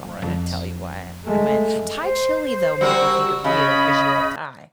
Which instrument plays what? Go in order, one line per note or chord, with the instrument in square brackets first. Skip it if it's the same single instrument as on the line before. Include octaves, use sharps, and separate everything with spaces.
[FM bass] F2
[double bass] G#3 A3
[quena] C5
[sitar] G3 F#4 A#4 [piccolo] E6
[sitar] C#3 [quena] D#5 [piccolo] B5